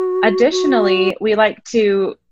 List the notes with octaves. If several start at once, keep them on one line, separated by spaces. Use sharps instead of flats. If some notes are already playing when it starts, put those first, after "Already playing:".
Already playing: F#4
F#4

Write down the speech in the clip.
Additionally, we like to,